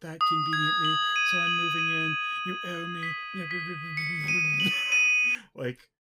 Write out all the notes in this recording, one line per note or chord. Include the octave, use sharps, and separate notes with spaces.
D#6
G#6
F#7
D#7
F#7
D#7
B6
B6
C#7
D#7
F#7
D#7